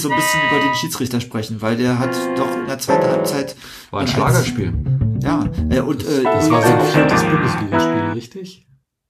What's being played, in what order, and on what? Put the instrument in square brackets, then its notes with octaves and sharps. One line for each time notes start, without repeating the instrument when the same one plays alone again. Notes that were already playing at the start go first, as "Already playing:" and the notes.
[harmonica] D#4 B5
[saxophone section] B2 F3 F4 [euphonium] C4
[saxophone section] G#2 F#3 [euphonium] E3 [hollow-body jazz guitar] G3 C5 A5
[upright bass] D3
B2
B3
G#2
D2
C3
A2
C2
D4
E3
D#2
D#3
[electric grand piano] A4 E5 F#5 B5
C#5 D#5 F5 A#5 C#6 D6
D#3 F4 F#4 D5 A5 G6
D2 D#3 C4 D5 E7
D#2 G#2 D#3 F3 D6 A6
E3 B3 E4 A#5 E6 F#6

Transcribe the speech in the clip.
so ein bisschen über den Schiedsrichter sprechen, weil der hat doch in der zweiten Halbzeit war ein als- Schlagerspiel. Ja, äh, und äh, Das war sein auch, viertes Bundesligaspiel, richtig?